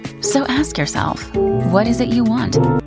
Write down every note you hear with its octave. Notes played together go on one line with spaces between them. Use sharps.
G#4
A3 G4
B2
B2 D3 C4 F4 A4 A#4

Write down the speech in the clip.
So ask yourself, what is it you want?